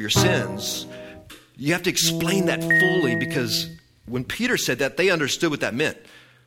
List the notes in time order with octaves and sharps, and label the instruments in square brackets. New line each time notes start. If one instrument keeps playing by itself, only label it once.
[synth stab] F2 B2 G3 D#4
[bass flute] E3
[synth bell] A#6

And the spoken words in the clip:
your sins. You have to explain that fully because when Peter said that, they understood what that meant.